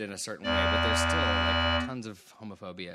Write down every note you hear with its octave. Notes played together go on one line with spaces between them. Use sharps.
E2 D5